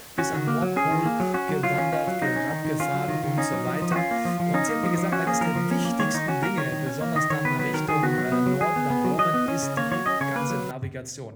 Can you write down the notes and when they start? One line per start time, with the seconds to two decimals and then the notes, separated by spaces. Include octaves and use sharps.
0.18 C#4 F#4
0.33 D#3
0.47 A#3
0.62 F#3
0.76 C#4 G#4
0.91 D#3
1.05 A#3
1.20 F#3
1.34 C#4 F#4
1.49 F#3
1.63 F#3 F4
1.78 C#4
1.93 C#4
2.07 F#3
2.22 F#3 D#4
2.36 C#4
2.51 D#3
2.65 D#3
2.80 C#4 F4
2.94 F#3
3.08 D#3
3.24 D#3
3.38 C#4 D#4
3.53 F#3
3.67 F3
3.82 F3
3.92 F#4
3.95 C#4 F4
4.11 A#3
4.25 F3
4.40 F3
4.54 C#4 D#4
4.69 A#3
4.83 F3
4.98 F3
5.12 C#4 F#4
5.27 A#3 G#4
5.41 F3 A#4
5.56 F3
5.71 C#4
5.85 A#3
5.99 D#3 C#5
6.14 D#3 D#4
6.28 C#4 F#4
6.43 A#3 A#4
6.57 D#3 C#5
6.72 D#3
6.86 C#4
7.01 A#3
7.15 D#3 D#5
7.30 D#3 C#5
7.45 B3 B4
7.59 F#3 B4
7.74 D#3 A#4
7.88 D#3 G#4
8.03 B3 F#4
8.18 F#3
8.32 B3
8.46 F#3
8.61 F#3 G#4
8.76 B3
8.90 B3
9.05 F#3
9.19 F#3 D#5
9.34 B3
9.48 C#4
9.63 C#3
9.77 A#3 C#5
9.92 F#3 C#5
10.06 C#4 D#5
10.21 C#3 C#5
10.35 A#3 B4
10.50 F#3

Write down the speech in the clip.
bis an Nordpol gewandert, Rad gefahren und so weiter. Und sie hat mir gesagt, eines der wichtigsten Dinge, besonders dann Richtung äh, Norden, dann oben, ist die ganze Navigation.